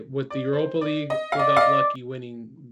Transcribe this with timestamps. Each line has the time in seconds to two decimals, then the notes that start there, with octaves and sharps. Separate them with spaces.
0.30 D5
0.53 C5
0.81 D5
1.10 D#5
1.32 F5
1.39 D5 D#5
1.57 F5
1.61 D#5